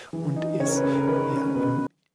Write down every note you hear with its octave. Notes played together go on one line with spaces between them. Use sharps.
E3
D#4
C#3 C#5
A#4
B4
C#3
A#4
D#3 B4
C#4
B2 B4